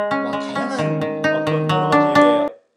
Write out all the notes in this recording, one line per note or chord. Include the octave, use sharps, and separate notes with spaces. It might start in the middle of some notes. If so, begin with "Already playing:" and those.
Already playing: G#3
C#4
G#3
C#4
D#3
D#3
D#4
D#3
F#3
D4
D4